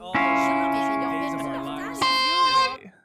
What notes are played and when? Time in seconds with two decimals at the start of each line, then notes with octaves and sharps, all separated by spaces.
0.15 C#4 E4 F4
2.02 C5